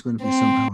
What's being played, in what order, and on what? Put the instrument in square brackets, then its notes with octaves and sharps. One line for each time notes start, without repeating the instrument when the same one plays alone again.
[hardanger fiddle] C4